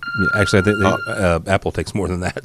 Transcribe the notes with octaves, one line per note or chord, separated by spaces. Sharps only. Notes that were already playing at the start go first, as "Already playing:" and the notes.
F6